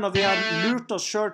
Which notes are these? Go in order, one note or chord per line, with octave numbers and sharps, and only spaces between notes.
G3
G#4
A3